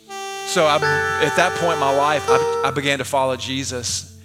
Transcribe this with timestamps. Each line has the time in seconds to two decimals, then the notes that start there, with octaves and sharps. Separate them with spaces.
0.09 G4
0.82 A4 F#6 G#6 A6
2.28 A#4 E6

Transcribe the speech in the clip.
So I, at that point in my life, I, I began to follow Jesus.